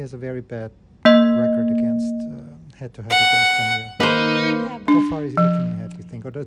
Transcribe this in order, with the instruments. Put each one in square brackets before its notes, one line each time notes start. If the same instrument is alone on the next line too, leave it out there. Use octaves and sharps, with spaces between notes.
[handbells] A#3 D#5
[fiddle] F#5
[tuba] D#3 [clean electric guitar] A#3 [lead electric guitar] D#4 [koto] B4 C5
[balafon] D4
F3